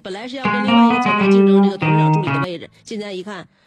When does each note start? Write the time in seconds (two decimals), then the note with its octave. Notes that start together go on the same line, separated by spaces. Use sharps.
0.45 G#3
0.68 A#3
0.90 B3
1.06 G#3
1.21 G3
1.82 D#3
2.27 C#3